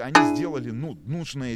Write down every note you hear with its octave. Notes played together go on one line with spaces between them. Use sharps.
D4 E4 G#4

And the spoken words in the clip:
они сделали ну, нужное